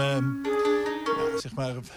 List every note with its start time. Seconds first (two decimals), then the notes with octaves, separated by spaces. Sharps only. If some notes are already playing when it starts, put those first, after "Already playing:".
Already playing: C#4
0.45 D4 G#4
0.65 D4
0.86 D#4
1.06 C#4 A#4
1.21 A#4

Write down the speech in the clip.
eh, ja, zeg maar,